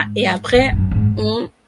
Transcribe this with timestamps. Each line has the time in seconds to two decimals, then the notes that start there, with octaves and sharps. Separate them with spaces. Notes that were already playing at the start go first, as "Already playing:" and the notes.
Already playing: G#2
0.54 G#2
0.72 F#2
0.91 G#2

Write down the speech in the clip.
Et après, on